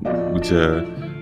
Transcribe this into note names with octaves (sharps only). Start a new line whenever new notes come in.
F3 B3 F#4 D5 D#5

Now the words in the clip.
gdzie